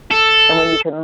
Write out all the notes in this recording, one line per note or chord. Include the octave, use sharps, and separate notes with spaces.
A4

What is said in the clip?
And when you can